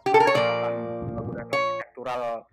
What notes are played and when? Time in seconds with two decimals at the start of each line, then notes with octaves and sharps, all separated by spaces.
0.06 G4
0.14 A4
0.20 A#4
0.27 C#5
0.35 A#2 F3 A#3 D5
1.53 C#5